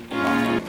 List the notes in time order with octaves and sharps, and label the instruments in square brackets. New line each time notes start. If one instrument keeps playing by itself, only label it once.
[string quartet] A#2 G#3 D#4 [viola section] C#4 F4